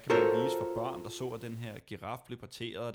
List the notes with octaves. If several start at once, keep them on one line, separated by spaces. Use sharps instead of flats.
F4 F#4 A4 A#4 C5 C#5